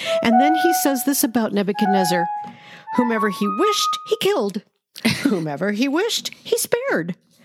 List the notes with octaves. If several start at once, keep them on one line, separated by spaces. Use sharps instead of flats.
E5
E5
F#5
G#5
F#5
G#5
A5
B5
A5
C#6
D#6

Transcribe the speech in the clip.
And then he says this about Nebuchadnezzar Whomever he wished, he killed. whomever he wished, he spared.